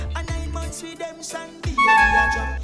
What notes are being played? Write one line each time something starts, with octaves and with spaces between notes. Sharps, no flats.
C#6
A5
G#5